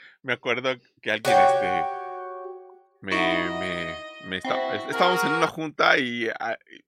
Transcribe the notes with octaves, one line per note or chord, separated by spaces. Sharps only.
F#4 G4 C#5 G5
D#4 E4 F#4 D#5
C4 E4 F#4
F#4 G#4 A#4